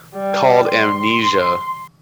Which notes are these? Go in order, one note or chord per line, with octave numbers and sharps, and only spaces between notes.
G3
C6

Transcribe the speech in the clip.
called Amnesia.